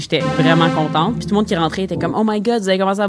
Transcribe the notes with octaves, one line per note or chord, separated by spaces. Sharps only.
E2 D3 A3 C4
D2 D3 F3
C3 E3 B3 D4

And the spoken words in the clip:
J'étais vraiment contente. Puis tout le monde qui rentrait était comme, oh my god, vous avez commencé à